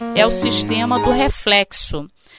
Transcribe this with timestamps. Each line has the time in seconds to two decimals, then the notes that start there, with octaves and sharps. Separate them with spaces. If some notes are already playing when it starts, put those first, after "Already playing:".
Already playing: A#3
0.16 F#3
0.42 G#2
0.69 G#2
0.96 G#3 A#5
1.04 G#5
1.11 F#5